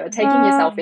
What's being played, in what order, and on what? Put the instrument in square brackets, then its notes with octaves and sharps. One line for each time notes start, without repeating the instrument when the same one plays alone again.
[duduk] C#4